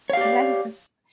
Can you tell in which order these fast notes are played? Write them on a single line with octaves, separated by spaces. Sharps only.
C#5 F5 G4 D5